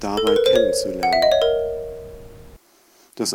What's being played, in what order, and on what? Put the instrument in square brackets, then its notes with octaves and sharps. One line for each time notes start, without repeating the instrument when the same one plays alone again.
[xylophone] A4
A#4
B4
C5
C#5
F#5
E5
D#5
C#5
A#4